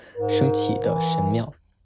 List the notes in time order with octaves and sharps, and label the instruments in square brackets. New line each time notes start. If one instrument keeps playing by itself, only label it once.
[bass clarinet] G#2 [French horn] A#4
[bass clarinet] E3